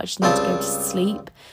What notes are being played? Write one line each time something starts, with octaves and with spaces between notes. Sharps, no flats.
C#2 G3 C4 F4 A5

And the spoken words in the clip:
I just need to go to sleep